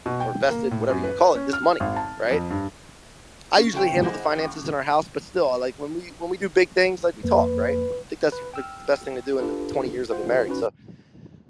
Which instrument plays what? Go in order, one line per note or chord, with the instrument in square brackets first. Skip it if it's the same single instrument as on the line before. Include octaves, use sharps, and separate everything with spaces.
[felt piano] B2
G5
A#3
A2
F#2
B4
C#4
F6
G#1
A5
F2
G2
[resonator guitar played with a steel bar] C#4
C#3 F3 A3 G#4 C5 G5
E4 G4 G#4 C5 D#5 F#5
F#2 A2 F3 G5
F#2
[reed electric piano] F2 A#3 [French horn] B4
[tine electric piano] B4
G5 E6 F6
D4 F4 G4 A4 B4
F4 C5 F#5
C#4 D#4 F#4 B4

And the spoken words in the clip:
or invested, whatever you want to call it, this money, right? I usually handle the finances in our house, but still, I like when we when we do big things, like we talk, right? I think that's the best thing to do in the 20 years I've been married. So,